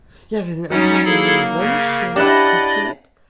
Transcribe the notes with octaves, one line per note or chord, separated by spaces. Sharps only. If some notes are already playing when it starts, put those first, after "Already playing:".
F#3 G3 C#4 D#4 F#5
A#3 E4 G#4 A4
C#3
D4 E4 G4 D5 D#5 F#5 F#6